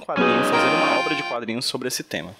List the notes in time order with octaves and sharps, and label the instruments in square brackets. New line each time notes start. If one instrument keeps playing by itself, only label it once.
[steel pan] F#3 B3 G#4 [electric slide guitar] C#4 D#4
[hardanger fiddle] F4 G5 [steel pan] A#4